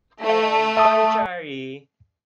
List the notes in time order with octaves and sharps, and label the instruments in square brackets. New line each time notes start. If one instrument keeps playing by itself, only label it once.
[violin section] A3
[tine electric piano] E5 A5 D#6